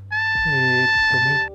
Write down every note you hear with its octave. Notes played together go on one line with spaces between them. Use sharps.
A5